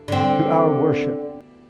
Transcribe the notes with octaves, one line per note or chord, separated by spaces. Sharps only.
D3 C4